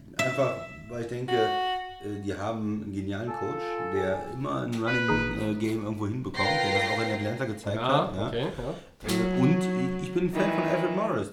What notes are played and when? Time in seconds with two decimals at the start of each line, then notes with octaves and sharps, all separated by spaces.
0.19 E5
1.28 F#4
3.28 F4 A4 G#5
3.93 G4 G#4
4.86 B4
5.08 G#1 D#4 G#4
6.36 F4 A#4 B4 G5 A#6 C7
9.04 F#3
10.33 D#3 E3